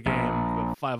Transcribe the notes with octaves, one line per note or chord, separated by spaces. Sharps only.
A#1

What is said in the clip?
game. But five